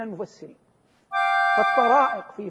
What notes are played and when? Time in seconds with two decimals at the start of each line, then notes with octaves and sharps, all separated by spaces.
1.12 F5 G5 D6 G6